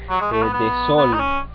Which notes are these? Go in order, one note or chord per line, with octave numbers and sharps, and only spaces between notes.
F#3
G#3
A3
B3
B3
B3
D#4
C#4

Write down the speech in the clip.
eh, de sol